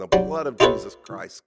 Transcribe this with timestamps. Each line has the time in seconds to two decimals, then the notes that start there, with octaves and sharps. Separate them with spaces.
0.12 F#3 G3 D4
0.60 D#4 F4 G4 A4 B4 C#5